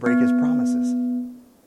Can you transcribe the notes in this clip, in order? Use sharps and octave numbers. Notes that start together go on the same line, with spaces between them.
B3